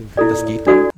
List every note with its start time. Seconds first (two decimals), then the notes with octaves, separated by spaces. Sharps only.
0.17 E4 A4 D5
0.67 D4 F#4 A4 D5